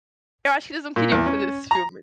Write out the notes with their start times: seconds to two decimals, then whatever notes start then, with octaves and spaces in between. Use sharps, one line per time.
0.96 A#2
1.12 E2
1.26 C#4
1.71 A#5